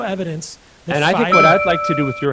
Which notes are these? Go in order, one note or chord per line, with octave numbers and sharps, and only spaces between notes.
D5 E6 D7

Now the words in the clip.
evidence and I think what I'd like to do with your